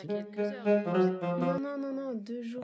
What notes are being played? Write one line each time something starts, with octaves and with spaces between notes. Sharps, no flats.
G#3
G#3
G#3
F3
F#3
F3
F3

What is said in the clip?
pas quelques heures du coup, c'est vraiment. Non, non, non, non, deux jours.